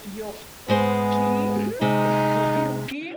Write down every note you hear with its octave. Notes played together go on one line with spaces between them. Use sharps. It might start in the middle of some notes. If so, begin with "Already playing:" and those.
G#2 G#3 B3 C5
C3 G#3 D#4